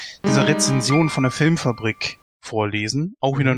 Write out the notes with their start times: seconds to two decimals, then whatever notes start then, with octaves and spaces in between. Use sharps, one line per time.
0.24 G3 G#3 D#4
0.90 D6 C7 D7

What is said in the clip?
dieser Rezension von der Filmfabrik vorlesen, auch wieder mhm.